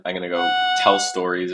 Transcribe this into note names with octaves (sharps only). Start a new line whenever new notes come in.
F#5